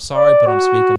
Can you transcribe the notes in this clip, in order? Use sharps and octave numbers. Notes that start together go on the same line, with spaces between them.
D5
F#4